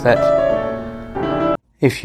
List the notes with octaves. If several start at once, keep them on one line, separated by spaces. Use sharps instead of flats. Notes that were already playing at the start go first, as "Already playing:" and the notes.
Already playing: C#3 E3 A3
D5
E5
D5
C#5
A#2 A3 A4
E2 C#3 F3 A3 G4
E4
D4
E4